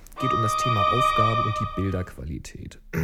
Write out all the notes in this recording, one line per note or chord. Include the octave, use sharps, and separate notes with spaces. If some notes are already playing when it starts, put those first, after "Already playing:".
D#5 D6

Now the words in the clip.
geht um das Thema Aufgaben und die Bilderqualität.